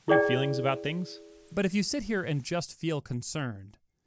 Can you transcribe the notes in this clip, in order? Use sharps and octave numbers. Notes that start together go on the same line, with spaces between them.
E4 G#4 D5 G5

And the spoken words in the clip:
You have feelings about things. But if you sit here and just feel concerned,